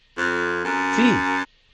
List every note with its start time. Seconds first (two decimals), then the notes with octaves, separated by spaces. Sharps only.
0.18 F2
0.65 F#2